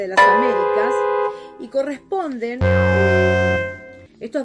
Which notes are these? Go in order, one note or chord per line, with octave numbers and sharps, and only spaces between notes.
G#4 B4 C5 D5 F5 B5
F#2 C5